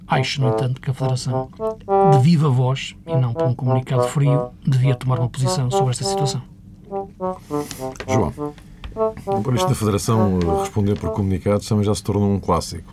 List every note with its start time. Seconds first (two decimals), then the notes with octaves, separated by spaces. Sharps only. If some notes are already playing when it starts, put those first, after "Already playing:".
0.12 C3
0.42 A2
1.00 C3
1.31 C3
1.60 A3
1.89 G3
3.08 E3
3.36 E3
3.66 C3
3.95 B2
4.25 B2
4.84 B2
5.13 E3
5.44 F#3
5.72 G3
6.03 G3
6.91 G3
7.21 F#3
7.50 D3
7.79 C3
8.08 C3
8.38 D3
8.97 A3
9.27 G3
9.57 F#3
10.15 F#3
10.45 G3
11.03 A3